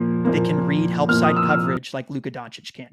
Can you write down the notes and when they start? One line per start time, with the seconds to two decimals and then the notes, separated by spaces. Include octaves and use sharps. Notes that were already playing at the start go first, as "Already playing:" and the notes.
Already playing: A#2 F3 A#3
0.25 A#2 F3 A#3
1.08 A#2 F3 A#3 F6
1.23 D#6
1.36 E6
1.50 F6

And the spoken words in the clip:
that can read help side coverage like Luka Doncic can.